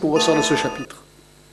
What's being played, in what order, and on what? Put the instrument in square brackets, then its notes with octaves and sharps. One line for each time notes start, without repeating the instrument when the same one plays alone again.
[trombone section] D3 B3 [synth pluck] A3 [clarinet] A5 [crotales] D#6 D#7 F7